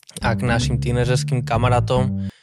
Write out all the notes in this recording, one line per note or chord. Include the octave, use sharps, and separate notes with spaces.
G2 G3
D#2 B2
C#2
D2 D3
A1
G2 G3